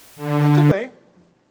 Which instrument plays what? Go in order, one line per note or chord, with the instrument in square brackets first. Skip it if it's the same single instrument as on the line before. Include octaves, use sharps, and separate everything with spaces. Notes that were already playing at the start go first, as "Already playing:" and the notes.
[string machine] D3